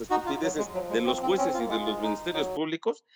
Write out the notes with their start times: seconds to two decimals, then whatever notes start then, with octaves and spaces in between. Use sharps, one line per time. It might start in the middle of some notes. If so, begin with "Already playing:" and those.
0.10 D#4 F#4
0.26 F4
0.43 F#3
0.58 G#3
0.74 F3 F#3
0.90 G#3
1.06 C4
1.22 C4
1.37 C4 C#4
1.49 C4
1.54 F4
1.59 A#3
1.70 G#3 F4
1.86 F4
2.03 D#4
2.34 F#3 D#4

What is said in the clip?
estupideces de los jueces y de los ministerios públicos